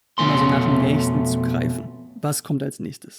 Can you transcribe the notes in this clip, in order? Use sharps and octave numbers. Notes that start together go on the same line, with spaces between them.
F2 B2 A3 C#4 C6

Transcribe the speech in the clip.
immer so nach dem Nächsten zu greifen. Was kommt als nächstes?